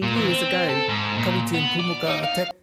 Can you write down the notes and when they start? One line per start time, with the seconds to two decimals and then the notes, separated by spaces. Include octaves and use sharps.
0.03 A#2
0.16 E3
0.28 C4
0.69 A4
0.89 G#2
1.18 A#2
1.54 B3
1.80 D5
2.07 D#4
2.24 F5